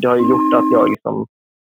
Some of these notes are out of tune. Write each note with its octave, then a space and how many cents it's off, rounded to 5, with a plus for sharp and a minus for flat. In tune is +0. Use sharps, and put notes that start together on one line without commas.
C4 +0 D#4 +0 C6 +30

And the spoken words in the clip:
det har gjort att jag liksom,